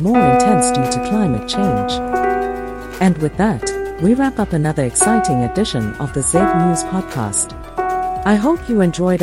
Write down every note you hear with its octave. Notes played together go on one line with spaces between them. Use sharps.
B3
B3
F#4
G4
G4
F#4
F#4
E4
F#4